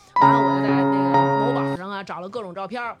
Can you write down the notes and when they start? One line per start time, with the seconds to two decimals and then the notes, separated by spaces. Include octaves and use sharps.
0.16 B5
0.22 C#3 A#5
0.68 C#3
1.14 C#3 A#5